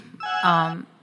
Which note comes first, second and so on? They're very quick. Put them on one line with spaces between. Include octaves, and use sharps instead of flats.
E6 G#5 F#5